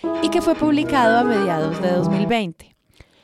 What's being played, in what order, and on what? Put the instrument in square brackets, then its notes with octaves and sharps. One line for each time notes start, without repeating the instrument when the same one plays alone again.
[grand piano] E4 [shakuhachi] G#4
[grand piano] G#3
D#4
B2
[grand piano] E4 [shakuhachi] A#4
[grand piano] C#4 [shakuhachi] B4
[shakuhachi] G#4 [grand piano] A#4
[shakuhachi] G4
[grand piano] A#4
[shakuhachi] D#4
[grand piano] G3 [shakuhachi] C#4
[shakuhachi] D#4
[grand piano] G3
[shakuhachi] C#4
[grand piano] E3 [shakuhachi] E4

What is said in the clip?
y que fue publicado a mediados de 2020.